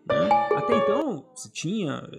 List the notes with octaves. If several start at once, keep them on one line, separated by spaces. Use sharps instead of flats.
C#5 D5
G#5
G#4
G#4 C#5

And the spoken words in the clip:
Né? Até então, se tinha